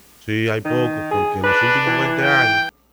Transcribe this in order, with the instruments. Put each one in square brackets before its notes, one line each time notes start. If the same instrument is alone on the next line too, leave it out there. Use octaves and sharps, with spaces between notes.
[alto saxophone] D#3
G#4
[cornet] D4 [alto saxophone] B4
[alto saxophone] E3
[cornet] G5